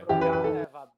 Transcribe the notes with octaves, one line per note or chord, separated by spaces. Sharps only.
F#2 E3 G4
B4
B4
D#3 A4